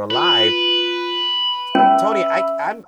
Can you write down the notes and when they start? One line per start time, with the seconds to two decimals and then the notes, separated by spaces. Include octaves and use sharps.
0.10 F4 B4
1.75 C#4 E5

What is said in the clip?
alive. Tony, I, I'm,